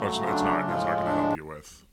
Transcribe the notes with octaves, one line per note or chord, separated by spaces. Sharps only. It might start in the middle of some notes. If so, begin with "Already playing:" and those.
Already playing: C#3 F#3 A3
F4
D4
A2 F3 G#3 F4
D4